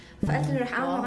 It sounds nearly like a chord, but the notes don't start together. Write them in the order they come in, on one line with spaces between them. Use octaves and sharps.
G3 D3 D#3